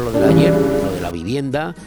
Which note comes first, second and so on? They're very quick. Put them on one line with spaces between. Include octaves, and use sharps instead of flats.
D4 G3 C#3 E3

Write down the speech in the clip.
lo de ayer, lo de la vivienda